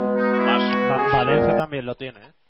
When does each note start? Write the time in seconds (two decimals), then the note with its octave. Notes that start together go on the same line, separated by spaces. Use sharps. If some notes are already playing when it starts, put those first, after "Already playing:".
Already playing: B2 G#3 B3
0.15 D#4
0.32 F#4
0.38 E4
0.68 F#4
0.98 G#4
1.28 A#2 G#3 B3 A#4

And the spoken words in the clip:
Más Valencia también lo tiene, ¿eh?